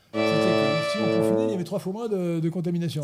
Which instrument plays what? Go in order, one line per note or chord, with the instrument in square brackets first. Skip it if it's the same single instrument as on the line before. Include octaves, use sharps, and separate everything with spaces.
[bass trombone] A2 [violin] D5 E5
[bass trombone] A2